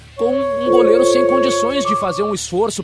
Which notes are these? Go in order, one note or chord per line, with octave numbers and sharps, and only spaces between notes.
C#5
F4 A4 C5
D6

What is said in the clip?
com um goleiro sem condições de fazer um esforço